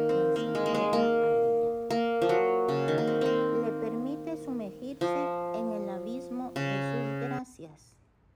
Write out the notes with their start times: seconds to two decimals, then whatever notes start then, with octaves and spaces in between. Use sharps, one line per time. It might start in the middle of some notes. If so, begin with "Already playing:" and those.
Already playing: D#3 A#3
0.09 C4
0.36 A#3
0.55 G#3
0.66 A#3
0.75 G#3
0.93 A#3
1.90 A#3
2.22 F3
2.29 F#3
2.69 C#3
2.88 D#3
2.98 A#3
3.07 C4
3.21 A#3 C4
5.01 F3
6.56 C#3